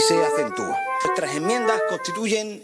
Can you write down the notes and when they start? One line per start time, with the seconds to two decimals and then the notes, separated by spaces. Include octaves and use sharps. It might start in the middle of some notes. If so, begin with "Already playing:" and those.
Already playing: A4
0.12 D4
0.31 D4
0.48 F#4
0.67 G5
0.86 C5
1.04 F#4
1.23 F#4
1.41 F#4
1.60 A4
1.78 D#5
1.96 C5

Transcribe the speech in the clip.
se acentúa. Nuestras enmiendas constituyen,